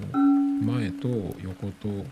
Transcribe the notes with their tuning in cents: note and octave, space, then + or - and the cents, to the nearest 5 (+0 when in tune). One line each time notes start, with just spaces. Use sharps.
C#4 +25 E6 +40